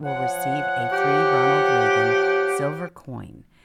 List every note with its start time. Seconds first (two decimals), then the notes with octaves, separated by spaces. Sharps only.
0.05 F3 C#5 F#5
0.92 G4